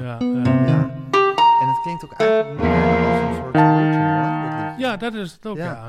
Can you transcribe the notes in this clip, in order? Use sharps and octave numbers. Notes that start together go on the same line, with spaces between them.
B3
C3
D#3
G4
A#5
A3
E2 F3 A#3
D#3 F5 A5